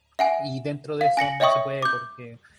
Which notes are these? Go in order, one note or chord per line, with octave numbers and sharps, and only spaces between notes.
E5 F#5 G#5
F5
G#5 A#6 C#7 F#7
C#5 D#5 E5 G5 C#6 D#6
D6 G6